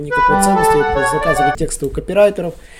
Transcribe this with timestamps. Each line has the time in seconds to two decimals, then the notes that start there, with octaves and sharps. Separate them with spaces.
0.11 B4
0.29 G3
0.55 A4
0.80 F#5
0.96 C#5
1.21 D5
1.37 F#5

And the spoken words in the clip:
никакой ценности, то есть заказывали тексты у копирайтеров,